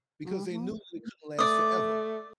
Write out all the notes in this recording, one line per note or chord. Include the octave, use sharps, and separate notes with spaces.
A3 D5 D#6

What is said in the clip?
because they Mhm. knew they couldn't last forever.